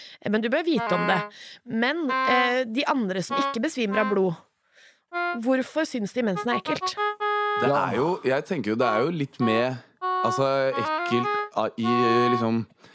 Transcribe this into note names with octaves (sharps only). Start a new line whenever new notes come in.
A#3
G#3
C4
C#4
C4
F4
G#4
F#4
D#4
F#4
G#4
G#4
F#4
F#4
F#4
C#4
D#4
F4
F#4
G#4
F#4